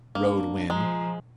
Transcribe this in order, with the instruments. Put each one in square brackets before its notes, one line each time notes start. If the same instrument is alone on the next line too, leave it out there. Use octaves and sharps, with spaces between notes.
[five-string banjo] A#3 [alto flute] D4
[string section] F3 [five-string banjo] G#3 [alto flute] A#5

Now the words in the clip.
road win